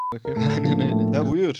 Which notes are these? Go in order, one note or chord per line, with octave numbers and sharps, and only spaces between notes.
A#4
A2 A4
F3 A#3 D4
A2